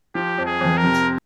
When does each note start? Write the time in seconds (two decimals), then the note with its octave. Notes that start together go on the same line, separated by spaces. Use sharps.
0.15 F3 G4
0.38 F2
0.46 G#4
0.61 F2
0.77 A#4
0.84 C3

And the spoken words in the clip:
Und